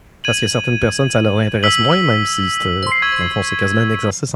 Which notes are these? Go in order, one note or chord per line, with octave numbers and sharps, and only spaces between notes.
G#6 D#7 F#7
E6 B6 F#7
C#6 E6 G#6 D#7 F#7